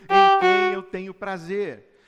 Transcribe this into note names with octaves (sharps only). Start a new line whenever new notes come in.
G4
F#4